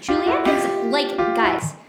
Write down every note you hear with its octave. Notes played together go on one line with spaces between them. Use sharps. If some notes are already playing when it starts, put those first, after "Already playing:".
F4 G4
E4 F#4
F4 G4
F4 G4
E4 F#4